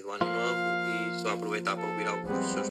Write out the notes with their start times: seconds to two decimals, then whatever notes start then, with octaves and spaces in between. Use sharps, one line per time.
0.21 F3 A#3 F4 F5
1.77 A4
2.27 G3 G#3 B3 C4